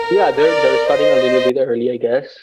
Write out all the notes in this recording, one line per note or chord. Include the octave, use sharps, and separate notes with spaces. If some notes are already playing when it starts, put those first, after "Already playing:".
Already playing: A#4
A#4 D5
C5 D#5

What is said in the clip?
Yeah, they're they're starting a little bit early, I guess,